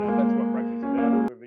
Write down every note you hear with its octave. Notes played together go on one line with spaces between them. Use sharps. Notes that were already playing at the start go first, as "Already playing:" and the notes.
Already playing: G#3
A#3
C#4
A#3
G#3